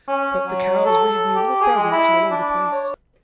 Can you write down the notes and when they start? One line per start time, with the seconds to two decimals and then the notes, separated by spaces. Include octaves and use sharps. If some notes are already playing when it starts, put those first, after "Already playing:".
0.08 C#4
0.47 F#3
0.85 A4
1.35 G4
1.61 G#4
1.76 G#3
1.91 E4
2.31 D4
2.72 C#5